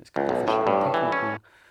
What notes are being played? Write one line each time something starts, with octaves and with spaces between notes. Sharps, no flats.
C#2
B1
A2
G2
E3
C#4